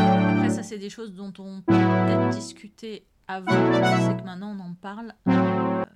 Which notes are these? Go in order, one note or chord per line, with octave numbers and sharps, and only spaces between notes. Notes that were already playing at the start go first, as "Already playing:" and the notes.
Already playing: A2 F#3 A3 D4 G5
A2 F#3 B3 E4
B2 F#3 A3 E4 F#5
D5
F#5
E5
A2 F#3 C4